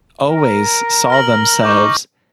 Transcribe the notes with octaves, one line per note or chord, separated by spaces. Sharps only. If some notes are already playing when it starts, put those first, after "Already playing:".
A#4
F6 A#6 F#7
D#4 C#6 D6 G6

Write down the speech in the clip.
always saw themselves